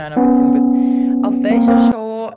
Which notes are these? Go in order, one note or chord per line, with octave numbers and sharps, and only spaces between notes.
B3 C#4
A#3 C4
A#3 C4